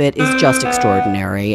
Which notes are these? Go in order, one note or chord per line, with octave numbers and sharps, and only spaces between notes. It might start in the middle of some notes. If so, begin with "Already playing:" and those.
C4
B3